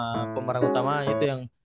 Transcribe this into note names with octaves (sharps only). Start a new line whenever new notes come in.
A2
G#3 C#4 F#4
A2 C#5